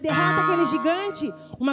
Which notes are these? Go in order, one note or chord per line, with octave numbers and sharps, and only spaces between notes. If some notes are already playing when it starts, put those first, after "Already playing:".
D#3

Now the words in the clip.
derrota aquele gigante, uma